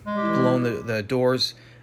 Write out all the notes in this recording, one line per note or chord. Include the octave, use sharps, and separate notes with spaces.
E3 G3 G#3 E4 G4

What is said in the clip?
blown the, the doors